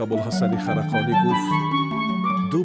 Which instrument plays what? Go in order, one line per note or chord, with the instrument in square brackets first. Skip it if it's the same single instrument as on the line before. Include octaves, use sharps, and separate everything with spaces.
[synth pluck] A#3 [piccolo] E5
[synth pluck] F#3 [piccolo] F#5
[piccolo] F5
[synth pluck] D4
[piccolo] G5
[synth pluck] D#3
[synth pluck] A#3 [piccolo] G5
[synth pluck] F#3 [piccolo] A5
[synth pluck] D4 [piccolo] B5
[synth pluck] D#3 [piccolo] C#6
[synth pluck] C#4 [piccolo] C#6
[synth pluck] A3
[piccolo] C#6
[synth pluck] F#3
[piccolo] D6
[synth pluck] F#3